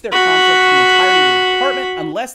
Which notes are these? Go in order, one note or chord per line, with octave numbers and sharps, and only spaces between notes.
F#4 B5